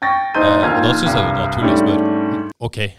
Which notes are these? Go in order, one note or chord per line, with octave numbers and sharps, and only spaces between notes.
G5 C#6 A6 A#6
A#1 D#4 C5 C6 G6 D#7
A#1 D#3 A#3 F4 F6 G#6
C2 G2 C3
G#2 G3 A3 C#4 D4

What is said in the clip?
eh, og da syns jeg det er naturlig å spørre mm, OK,